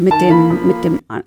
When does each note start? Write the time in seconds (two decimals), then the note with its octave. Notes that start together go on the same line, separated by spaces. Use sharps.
0.10 D#3 A5
0.30 A#3 B5
0.50 F3
0.69 A#3